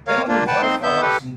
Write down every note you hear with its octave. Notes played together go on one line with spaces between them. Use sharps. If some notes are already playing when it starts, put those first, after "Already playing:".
A#4 C#5 F5
A#3 D4 F4
B4 F#5 G5 A5
C4 D#4 C5 C6
B3 E5 G6
G4 A4 B4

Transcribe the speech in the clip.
Ela não vai falar assim,